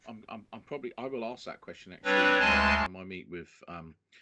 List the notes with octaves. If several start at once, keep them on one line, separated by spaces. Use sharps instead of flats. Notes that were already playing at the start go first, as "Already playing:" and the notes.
G3 C4 D4 B4 C#5
D2 G#3 G#5 A5 C6